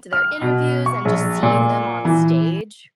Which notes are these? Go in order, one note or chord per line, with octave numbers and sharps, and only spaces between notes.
F6
B2
C#6
A#1
A#2
E3